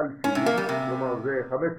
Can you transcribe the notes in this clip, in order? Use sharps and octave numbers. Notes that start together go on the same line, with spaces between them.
C#4
C3
A#3
G3
C3